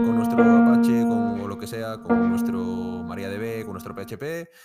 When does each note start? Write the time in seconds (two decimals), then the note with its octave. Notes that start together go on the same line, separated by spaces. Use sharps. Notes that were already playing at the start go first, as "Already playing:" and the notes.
Already playing: A#3
0.38 A#3
2.10 A#3